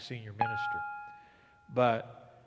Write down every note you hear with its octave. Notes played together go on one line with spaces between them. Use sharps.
G#5 F6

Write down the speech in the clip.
senior minister. But